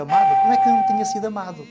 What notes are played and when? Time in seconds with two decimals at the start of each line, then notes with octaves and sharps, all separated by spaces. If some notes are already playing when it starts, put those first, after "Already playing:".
0.10 G5